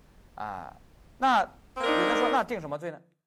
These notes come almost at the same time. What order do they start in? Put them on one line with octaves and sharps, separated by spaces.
C4 A#3 A#4 D4 D#4